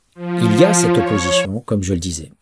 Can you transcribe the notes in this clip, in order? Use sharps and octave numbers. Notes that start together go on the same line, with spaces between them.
F3
C#5